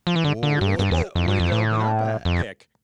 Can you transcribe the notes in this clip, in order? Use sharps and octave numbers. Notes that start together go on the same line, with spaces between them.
F3
E3
D3
D3
G2
G2
E2
F2
G2
F2
A2
F2